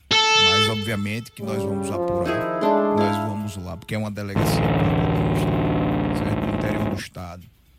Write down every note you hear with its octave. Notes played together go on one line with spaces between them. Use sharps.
A4
C#3 G3
F3
D#3 F3 D#4 E4 G#4
G#3 A3 D4 C6
E4 F5
A1 D2